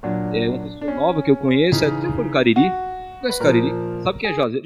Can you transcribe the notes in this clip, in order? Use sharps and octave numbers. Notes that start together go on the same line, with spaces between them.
A#2 F#3 D4
D4
C#4
C#3 E3 D#4
F#4
B4
A#2 F3 A#4
G#4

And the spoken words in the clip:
é uma pessoa nova que eu conheço, é, já foi no Cariri? Conhece o Cariri? Sabe quem é Juazeiro?